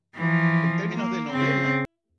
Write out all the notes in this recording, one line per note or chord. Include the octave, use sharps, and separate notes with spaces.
E3 F3
A#3
C#3 C4